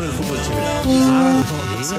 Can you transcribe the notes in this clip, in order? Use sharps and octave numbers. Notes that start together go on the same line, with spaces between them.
A1 G2 D3
D4
C4